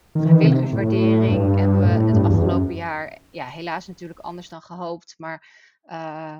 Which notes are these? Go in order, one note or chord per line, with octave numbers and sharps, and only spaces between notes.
D#3
E3
D#3
C3
A2
G2
A2
G2
E2
F#2